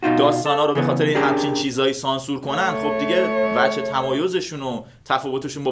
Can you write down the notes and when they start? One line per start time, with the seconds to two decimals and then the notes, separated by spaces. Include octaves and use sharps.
0.03 B2 D#4 F4 F#4
0.46 A4
0.75 C#3 E3 B3
1.15 C#4 D4 G4 G#4 A#4
2.46 A3 C#5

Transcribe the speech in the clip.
داستانا رو به خاطر همچین چیزایی سانسور کنن خب دیگه وجه تمایزشون و تفاوتشون با